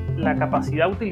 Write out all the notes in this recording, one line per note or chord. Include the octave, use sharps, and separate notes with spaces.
C3
G3 C4
C3
G3 C4
C3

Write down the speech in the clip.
la capacidad,